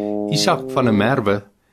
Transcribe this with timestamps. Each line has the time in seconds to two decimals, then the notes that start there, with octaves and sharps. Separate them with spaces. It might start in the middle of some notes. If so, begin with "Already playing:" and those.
Already playing: G#2
0.49 C3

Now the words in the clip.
Isak van der Merwe